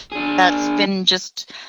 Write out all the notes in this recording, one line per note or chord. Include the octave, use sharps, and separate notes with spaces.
D4 G#4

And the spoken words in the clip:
that's been just